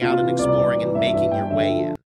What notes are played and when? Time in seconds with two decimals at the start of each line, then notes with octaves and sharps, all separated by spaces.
0.01 C3 F4
0.20 E3
0.39 C2 D5
0.58 C2
0.76 E3
0.94 G2 E5
1.13 E3 E5
1.32 G2 G5
1.51 D3 E5
1.69 F3